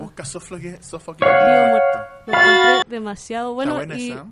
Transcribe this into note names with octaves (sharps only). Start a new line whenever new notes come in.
C#5 F5 F#5
F#4 F5 B5 F6 A6